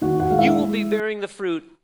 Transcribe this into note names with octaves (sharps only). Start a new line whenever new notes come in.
D#3 F#4 F#5
F#4 F#5
G#3 F5
E4 E5
G#3